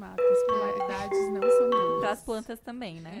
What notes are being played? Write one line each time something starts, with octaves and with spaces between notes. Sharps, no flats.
B4
C#6
G5
G4
B4
C#6